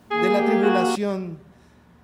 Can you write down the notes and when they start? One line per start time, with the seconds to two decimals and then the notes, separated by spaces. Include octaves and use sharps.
0.11 A#3 G#4
0.37 G4
0.63 F#4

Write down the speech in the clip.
de la tribulación,